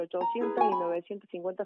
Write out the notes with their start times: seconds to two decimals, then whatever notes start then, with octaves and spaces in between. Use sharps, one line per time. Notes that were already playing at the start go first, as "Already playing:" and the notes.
0.21 A#5
0.41 E4 G#4 B4
0.58 F#4 G#5
0.72 B5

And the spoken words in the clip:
800 y 950